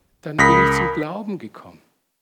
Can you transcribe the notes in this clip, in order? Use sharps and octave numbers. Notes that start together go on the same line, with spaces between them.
C#2 A#4 B5 D#6 A#6 B6